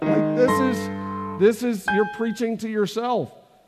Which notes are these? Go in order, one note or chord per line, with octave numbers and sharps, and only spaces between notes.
D#3 G#3
G2 A4 C6 A#6
G#5 G6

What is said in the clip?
Like, this is, this is, you're preaching to yourself.